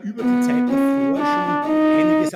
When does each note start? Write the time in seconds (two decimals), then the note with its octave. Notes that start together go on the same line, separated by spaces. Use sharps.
0.21 B3
0.70 C#4
1.18 D4
1.66 D#4